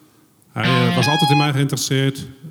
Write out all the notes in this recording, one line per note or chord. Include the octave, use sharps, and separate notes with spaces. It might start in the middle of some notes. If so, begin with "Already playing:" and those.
F3
G#5